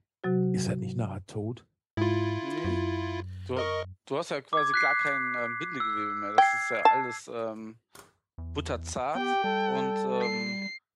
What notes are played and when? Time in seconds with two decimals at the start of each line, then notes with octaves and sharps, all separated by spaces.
0.24 C3 F#3 F#4
1.97 G#2 E4 F4
2.64 F#2
3.57 A#4 D#5 C#6
4.53 D6 G#6
4.74 F#6 B6 C7
5.80 E6
6.38 G5 G#6 C7
6.85 A5
8.38 E2
9.15 B3 G4 G5
9.44 G3 A4
10.21 C7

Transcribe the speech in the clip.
ist halt nicht nachher tot. Nee. Du, du hast ja quasi gar kein ähm, Bindegewebe mehr. Das ist ja alles ähm, butterzart und ähm,